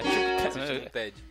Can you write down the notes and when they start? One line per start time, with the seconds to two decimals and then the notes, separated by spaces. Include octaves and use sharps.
0.01 A#4
0.04 C#4
0.07 F#4